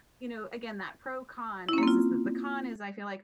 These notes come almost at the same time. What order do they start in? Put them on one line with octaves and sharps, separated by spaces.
E4 C#4 A#3 C4 F4